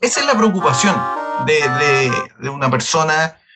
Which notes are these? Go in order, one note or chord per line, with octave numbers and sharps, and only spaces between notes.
D#5 F#5
C#4 F4 G4
D4 D#4 A#4
B3 A4 D5 A5
G4 C5